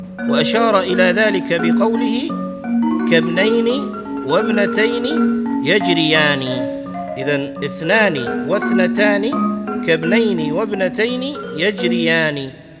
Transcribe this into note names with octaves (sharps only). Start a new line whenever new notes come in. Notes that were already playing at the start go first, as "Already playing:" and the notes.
Already playing: F#3
A#3 C#5
B4
C#5
C#4 B4
A#3 A#4
C#4
A#3 G#4
C#4
F#3
A#3
D#4
F4
A#3 F#4
F#4
C#4 A#4
G#4
G#4
G#3 F#4
G#4
C#4
G#4
A#4
A#3 G#4
A#4
G#4
C#4 A#4
G#4
A#4
A#3
G#4
C#4
C#4 F5
F#3 C#5
D#5
C#4 C#5
F#3
F5
D#5
C#4 C#5
F#3
B4
G#3 A#4
A#4
B3 G#4
F4
A#3 F#4
C#4
G#3 F4
B3 G#4
A#3 A#4
C#4
B3
F#3
G#4
F#3 A#4
A#3 B4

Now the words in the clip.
وأشار إلى ذلك بقوله كابنين وابنتين يجريان. اذا اثنان واثنتان كابنين وابنتين يجريان